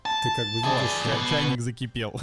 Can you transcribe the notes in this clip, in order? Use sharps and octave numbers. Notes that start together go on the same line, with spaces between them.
A5
G#4 D5
B2 B4